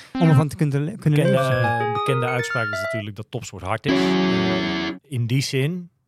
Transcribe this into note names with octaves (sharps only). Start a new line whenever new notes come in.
C4
C5
D6
G#6
G#5
G#4
D#6
A#4
C#7
A6
F6
E5
E5
F#3 C#4 E4 F#4 G#4 C#5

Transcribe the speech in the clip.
om ervan te kunnen, le- kunnen bekende, leven. zeg maar. eh, bekende uitspraak is natuurlijk dat topsport hard is. Eh, in die zin